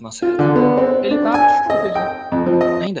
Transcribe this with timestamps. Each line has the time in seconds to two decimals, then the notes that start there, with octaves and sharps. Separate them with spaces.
0.22 F4
0.39 D3
0.56 B3
0.78 C4
1.11 D4
1.34 G#5
1.70 D#5
1.95 G5
2.32 F2
2.46 F3
2.61 D#5